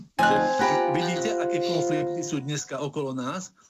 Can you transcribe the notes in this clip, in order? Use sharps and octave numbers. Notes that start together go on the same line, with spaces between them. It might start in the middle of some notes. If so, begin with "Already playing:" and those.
D2 F3 C4 D#4 F5 G#5 F#6
B3 F4 G4 C5 F#5 A#5 B5